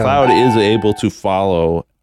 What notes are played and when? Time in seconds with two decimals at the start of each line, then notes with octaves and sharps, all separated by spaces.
0.22 F#5 G5 A5